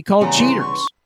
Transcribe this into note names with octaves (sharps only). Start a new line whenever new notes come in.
C#3 E3 G3 B3 A#5 C6
C6
C#6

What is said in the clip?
called cheaters